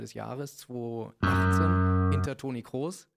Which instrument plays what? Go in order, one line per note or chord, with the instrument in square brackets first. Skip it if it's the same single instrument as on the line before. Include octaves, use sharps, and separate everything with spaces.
[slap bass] F#2